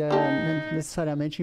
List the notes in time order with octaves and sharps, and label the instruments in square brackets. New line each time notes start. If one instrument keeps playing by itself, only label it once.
[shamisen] A#3 G4 A5 [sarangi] D#4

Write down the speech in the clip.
é, né, necessariamente